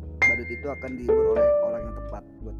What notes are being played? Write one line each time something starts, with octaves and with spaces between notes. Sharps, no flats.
C7
A4
D5